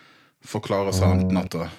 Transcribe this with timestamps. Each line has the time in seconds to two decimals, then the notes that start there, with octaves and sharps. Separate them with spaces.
0.90 F#2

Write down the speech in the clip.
forklare seg annet enn at